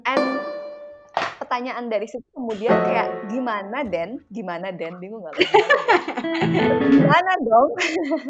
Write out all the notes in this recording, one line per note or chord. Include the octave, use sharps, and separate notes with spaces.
D5
F3 A3 F#4 C#5 D#5 E5
E4
C2 A2 E3
F2 B3 A4
C#4 G#4 D5
D3 E3 G3 G#3 F4 G4